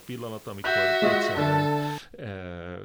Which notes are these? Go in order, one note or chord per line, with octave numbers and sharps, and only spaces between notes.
F#4 E5 F#6 G6
G#3 F4 D#5
D3 A4